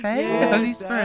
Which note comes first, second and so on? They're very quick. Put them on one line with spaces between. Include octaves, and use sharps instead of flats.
E4 E3 A3 F3